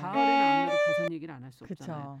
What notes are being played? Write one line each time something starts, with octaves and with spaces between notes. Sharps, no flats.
C#4
D5